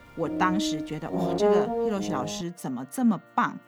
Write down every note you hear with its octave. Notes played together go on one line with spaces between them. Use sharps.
F#2 F3 D#4
F#2 F3
G#3
A#3
G#2 D#3 G#3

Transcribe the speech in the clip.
我当时觉得哇，这个 Hiroshi 老师怎么这么棒？